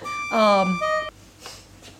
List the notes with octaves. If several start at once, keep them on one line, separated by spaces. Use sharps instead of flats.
D6
D#5